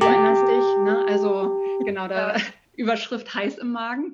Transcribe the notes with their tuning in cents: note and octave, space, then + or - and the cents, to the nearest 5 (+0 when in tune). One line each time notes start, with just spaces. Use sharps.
G4 +0 A#5 -30 D6 -5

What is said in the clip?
Du erinnerst dich, ne? Also genau, da Überschrift heiß im Magen.